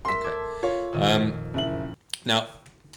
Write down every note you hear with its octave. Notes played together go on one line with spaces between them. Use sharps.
A#4 E5 C6 B6
A4 D6 G#6
F4 C#5
F2 A#2 D#3
F#1 E4 F#7